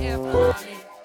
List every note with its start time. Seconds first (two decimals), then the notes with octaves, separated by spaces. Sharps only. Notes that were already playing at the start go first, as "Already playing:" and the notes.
Already playing: C3
0.34 B4